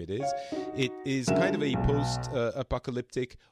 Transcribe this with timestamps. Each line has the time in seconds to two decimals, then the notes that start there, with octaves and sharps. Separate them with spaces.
0.20 C#5 F5
0.52 D#4 F#4
1.27 F#1 D3 F#3 A#4 E5 E7
1.45 F3 G#3
1.73 B1 B2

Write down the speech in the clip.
it is. It is kind of a post-apocalyptic